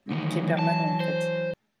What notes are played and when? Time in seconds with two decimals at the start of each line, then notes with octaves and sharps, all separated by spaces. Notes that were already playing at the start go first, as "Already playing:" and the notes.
0.11 D2 D#3 E3 F#3
0.59 A5
1.00 C5